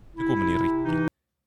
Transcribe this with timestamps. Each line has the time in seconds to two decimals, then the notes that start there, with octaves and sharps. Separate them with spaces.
0.16 C3 E4
0.50 C3
0.84 E3 D#4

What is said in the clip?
Joku meni rikki.